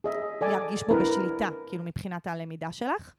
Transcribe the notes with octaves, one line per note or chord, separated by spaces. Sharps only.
G#4 D#5 E5
A4 D5 G#5 D6
D4 E4 A#4 B4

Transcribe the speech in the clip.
להרגיש בו בשליטה, כאילו, מבחינת הלמידה שלך.